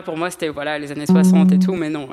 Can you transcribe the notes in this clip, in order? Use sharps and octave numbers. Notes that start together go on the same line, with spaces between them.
F#3